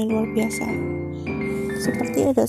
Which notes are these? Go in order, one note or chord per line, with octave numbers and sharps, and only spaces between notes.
D2 D3 G3 D7
C7
C7
C7
F2 D3 F3 C7
D2 C3 G3 D7
C7
A6
A2 E3 A#3 A#6
C7
D7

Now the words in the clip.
yang luar biasa. Seperti ada